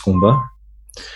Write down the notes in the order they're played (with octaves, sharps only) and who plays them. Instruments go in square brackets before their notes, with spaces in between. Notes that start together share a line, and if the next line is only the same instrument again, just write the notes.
[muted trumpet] C6